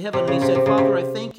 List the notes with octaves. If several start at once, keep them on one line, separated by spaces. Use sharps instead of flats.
C3
C#3
C3
C3
C#3
C3